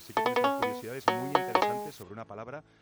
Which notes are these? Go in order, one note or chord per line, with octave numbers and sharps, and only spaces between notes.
A3
B3
B3
C#4
B3
F#3
F#3
F#3
G#3